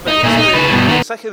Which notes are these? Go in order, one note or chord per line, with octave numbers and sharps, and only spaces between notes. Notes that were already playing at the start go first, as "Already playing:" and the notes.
D#4
A#2 A3
D#4
C#3 B4
G2 B2
D#3 B3